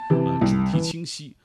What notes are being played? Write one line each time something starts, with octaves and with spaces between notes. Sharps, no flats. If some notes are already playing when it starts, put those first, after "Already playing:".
Already playing: A5
C3 E3
C2
E3